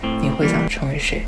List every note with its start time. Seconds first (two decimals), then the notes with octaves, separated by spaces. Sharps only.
0.03 A2 C4
0.41 E3 G3 A#3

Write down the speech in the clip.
你会想成为谁？